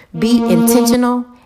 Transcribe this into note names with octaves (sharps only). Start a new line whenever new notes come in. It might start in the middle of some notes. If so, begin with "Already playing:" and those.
A#3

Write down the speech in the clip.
Be intentional,